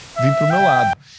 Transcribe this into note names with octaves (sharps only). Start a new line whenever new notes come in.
E5
G5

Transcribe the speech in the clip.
vir para o meu lado.